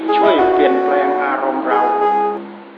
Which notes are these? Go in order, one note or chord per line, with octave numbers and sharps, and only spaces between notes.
G#4
E4
F#4
F#4
G#4
G#4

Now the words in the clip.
ช่วยเปลี่ยนแปลงอารมณ์เรา